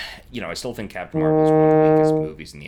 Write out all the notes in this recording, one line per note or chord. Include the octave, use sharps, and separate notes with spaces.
D#3